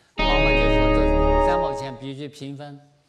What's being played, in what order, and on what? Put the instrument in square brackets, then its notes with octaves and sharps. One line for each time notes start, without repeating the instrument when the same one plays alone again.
[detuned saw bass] D1 [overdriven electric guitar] D#4 [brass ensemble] G#4 C#5 A#5